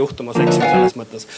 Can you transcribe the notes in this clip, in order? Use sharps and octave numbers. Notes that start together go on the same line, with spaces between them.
D3 F3 A#3
E3 C#4 D#4
B3 F5 G#5
F#3